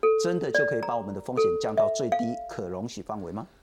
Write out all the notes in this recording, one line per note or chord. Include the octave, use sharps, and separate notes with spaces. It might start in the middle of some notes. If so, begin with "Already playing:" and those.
A4
D5
A#5
A4
E5
F5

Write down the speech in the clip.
真的就可以把我们的风险降到最低可容许范围吗？